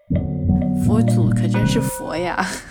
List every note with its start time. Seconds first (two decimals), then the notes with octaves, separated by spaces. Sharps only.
0.10 F2 D3 F#3 B3
0.48 F2 D3 F#3 B3
0.86 A#2 G3 A#3 D4
1.24 A#2 G3 A#3 D4
1.63 C3 D#3 G3 C4